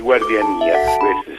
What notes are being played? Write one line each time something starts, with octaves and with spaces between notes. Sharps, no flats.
F#4 A4
D6
D4 A5
E5
F#4 A4 F#5
A5
D4 B5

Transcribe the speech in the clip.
guardiania. Queste